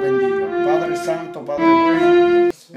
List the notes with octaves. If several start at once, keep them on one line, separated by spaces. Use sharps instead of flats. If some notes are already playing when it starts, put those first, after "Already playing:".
Already playing: G4
F4
E4
F4